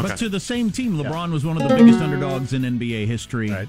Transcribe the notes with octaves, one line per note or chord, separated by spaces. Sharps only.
C#4
C4
A#3
F#3